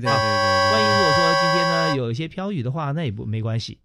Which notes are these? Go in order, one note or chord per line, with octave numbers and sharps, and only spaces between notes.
C#5 G5 B5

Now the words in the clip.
对对对对。万一如果说今天呢有一些飘雨的话，那也不没关系。